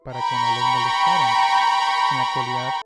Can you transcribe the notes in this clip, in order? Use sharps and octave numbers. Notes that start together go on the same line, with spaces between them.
G5 A#5 B5 C#6